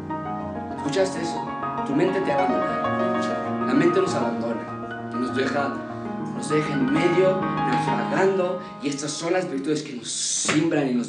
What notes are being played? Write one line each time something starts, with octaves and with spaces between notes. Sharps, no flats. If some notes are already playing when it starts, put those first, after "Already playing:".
Already playing: F#2 D#3 G#3
D#4 A#5
G#3 F#5
F#2 D#5
A#3 G#5
C#3
A#5
C#4
C#3
A#3
G#5
C#3 A#5
C#4 C#6
C#3 D#6
A#3 A#5
C#3
C#4
C#3
G#5
F#3 F#5
D#5
D#4
C#5
A#3 D#5
A#2 C#5
F#3 D#5
D#4 C#5
A#3 D#5
A#2
F#3 D#6
D#4 F#6
D#6
A#3
C#6
A#2 G#5
A#3 A#5
A#2
D#4
A#2 D#6
A#3
F#6
A#2
D#4 D#6
A#2
F#6
A#3 D#6
A#2 C#6
D#4
A#2
G#3
D#3
C#4
D#3 D#6
G#3
F#6
D#3
F#6
C#4 D#6
D#3
G#3
D#3 C#6
C#4 G#5
D#3 G#5
G#3 A#5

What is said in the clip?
¿Escuchaste eso? Tu mente te ha abandonado. La mente nos abandona y nos deja nos deja en medio, naufragando, y estas son las virtudes que nos simbran y nos